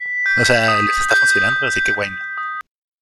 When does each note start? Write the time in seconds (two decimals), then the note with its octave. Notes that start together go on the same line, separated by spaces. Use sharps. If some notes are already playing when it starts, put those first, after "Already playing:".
Already playing: B6
0.26 G6
0.68 D#6
1.10 G6
1.52 D#6
1.95 G6
2.37 D#6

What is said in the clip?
O sea, les está funcionando, así que bueno.